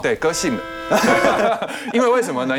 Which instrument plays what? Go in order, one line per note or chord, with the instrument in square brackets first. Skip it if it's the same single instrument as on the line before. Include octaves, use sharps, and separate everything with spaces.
[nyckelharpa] E4 C5
[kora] F4 C#5 F#5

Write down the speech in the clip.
对，哥信的。因为为什么呢？